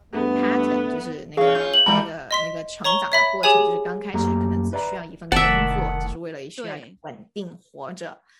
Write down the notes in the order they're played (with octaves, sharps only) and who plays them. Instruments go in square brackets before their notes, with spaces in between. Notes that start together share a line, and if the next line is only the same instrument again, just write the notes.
[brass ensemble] G2 A3 [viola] B3
[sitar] E3 C#4 [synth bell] G#4 F5 C#6
[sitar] C#4 F4 [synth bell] G6
[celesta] F#7
[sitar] A#2 E3 G3 [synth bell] G#3 A#5 B5
[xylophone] D#5 C6 B6
C#5 A#5 C#6 G7
C#5 E5 B5
G4 G#4 C#5 G#5
[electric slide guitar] F#2 A3 A#3 G4 A4 A#5
B4 D5 E5 A#5
[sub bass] F1 [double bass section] C2 D#3 A3 [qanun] D5 E5 [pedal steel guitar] F#5 A5